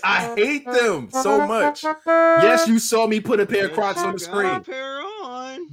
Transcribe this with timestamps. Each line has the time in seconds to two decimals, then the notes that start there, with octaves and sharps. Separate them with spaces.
0.20 A#3
0.66 B3
1.14 C4
1.26 C#4
1.37 D4
1.61 D4
1.84 D#4
2.07 E4
3.96 F4
4.42 F#4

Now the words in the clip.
I hate them so much. Yes, you saw me put a pair of Crocs on the screen. A pair on.